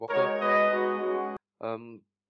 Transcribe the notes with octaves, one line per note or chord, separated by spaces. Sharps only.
G#3 D#4 F#4 A#4 C#5
G#3 B3 F#4 B4 D#5
G#3 B3 D#4 F#4
G#3 C#4 F#4